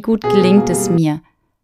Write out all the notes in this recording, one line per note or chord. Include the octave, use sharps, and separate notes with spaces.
B2 G#4
B2
A#3
G3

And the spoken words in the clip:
gut gelingt es mir.